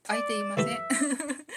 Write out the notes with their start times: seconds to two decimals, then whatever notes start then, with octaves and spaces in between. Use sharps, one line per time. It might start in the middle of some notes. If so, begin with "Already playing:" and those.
0.12 D5
0.57 F#2 E3 A3 E4 G4 E5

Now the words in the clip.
相手いません。っ